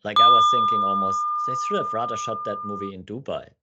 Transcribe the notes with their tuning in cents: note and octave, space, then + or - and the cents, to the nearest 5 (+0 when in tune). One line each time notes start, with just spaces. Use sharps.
D6 +45